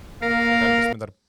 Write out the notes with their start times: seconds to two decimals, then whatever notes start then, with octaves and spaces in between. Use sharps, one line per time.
0.22 A#3 A#4 F5